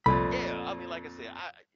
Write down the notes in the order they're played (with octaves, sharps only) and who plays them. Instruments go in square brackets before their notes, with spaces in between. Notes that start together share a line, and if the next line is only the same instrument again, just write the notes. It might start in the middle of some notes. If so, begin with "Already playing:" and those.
[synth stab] C2 [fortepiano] F2 A#2 A3 [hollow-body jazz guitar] B5